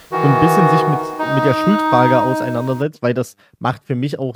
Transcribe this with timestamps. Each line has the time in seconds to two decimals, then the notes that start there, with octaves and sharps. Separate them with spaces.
0.12 D#3 E3 F#4
1.19 D#4